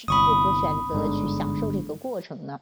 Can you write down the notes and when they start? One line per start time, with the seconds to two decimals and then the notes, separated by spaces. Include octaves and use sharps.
0.08 G1 C2 B5 C#6 D#6
0.93 G1 G#2 D3